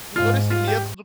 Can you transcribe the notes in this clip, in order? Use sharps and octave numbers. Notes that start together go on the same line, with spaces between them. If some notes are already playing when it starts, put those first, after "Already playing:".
G#2 F4
F4
G4